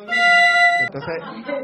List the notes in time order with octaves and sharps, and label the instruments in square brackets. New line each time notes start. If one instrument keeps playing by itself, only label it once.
[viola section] F5 [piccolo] B6